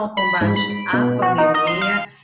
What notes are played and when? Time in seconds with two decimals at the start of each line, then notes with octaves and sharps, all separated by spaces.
0.17 B5
0.41 G#2
0.56 B5
0.70 D7
0.93 B2
1.22 F#4
1.38 D#4
1.54 D#5
1.67 C6
1.81 F5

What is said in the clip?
ao combate à pandemia